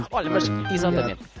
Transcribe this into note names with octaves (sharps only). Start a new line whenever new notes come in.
D#4
G#2
G5
F3
E6